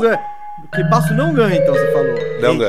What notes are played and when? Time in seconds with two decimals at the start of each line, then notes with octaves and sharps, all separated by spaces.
0.13 G#5
0.73 D#3 F3
1.04 E3 G6
1.49 C5 C#5
1.73 A4 A#4 D#6 G#6
2.17 A4 B4